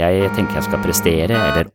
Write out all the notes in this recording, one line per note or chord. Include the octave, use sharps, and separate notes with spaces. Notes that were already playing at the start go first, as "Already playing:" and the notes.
G#2 G3 A#4
A3 D#6 F#6